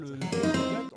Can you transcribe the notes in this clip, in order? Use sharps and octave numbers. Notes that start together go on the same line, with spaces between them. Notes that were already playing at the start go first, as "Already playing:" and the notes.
F#3
A#3
D#4
C4